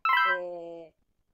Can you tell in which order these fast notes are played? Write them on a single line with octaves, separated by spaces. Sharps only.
E6 C6 B5 G6